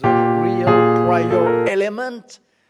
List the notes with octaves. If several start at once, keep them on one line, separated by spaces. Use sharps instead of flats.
A#2 G4
A#2 G#4
A#2 A4
A#4